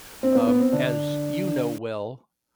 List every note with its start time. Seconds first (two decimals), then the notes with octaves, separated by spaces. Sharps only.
0.23 C4
0.35 B3
0.47 B3
0.60 C4
0.72 D3 D4